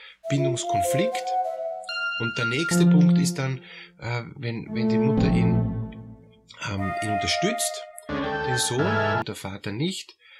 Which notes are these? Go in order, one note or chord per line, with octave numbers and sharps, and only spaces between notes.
E5
F4
F5
C5
F#5
E5
F6
F3
A#2 A3
A1 F3 C4
D#5 F5
D2 G#3 C#4 D4
A4 G5
G#2 E3 A4 E5 G#5 F6